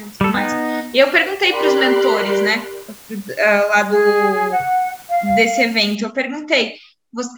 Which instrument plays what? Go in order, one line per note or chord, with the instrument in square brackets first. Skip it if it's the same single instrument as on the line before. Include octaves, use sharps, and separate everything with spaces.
[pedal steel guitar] G3 A4
B3 D#4
[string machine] G4 A#4 D5 B5 C6 F#6
[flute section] G#4
F#5
F5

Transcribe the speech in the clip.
e tudo mais. E eu perguntei para os mentores, né, lá do desse evento, eu perguntei,